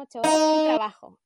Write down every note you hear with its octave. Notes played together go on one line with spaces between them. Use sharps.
D#4